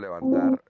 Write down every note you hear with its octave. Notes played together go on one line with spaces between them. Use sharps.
C4
C#4
C4